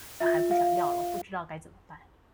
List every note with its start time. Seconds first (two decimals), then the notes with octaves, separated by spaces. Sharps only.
0.20 F4 E5
0.51 F5